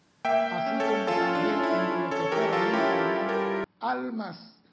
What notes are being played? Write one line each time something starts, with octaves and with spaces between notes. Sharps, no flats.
A#3 E5 G5
C#4
A4 C#5
C#4 F4 A4
D4 F4
C#4
E4
C#4
A4 C#5
E3 G4 A#4
F4 A4
C#4 E4 G4
G3
G4 A#4